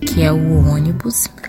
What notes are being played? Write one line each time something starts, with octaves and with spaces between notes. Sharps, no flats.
D4
F2 A3 C4
C3
E2
C3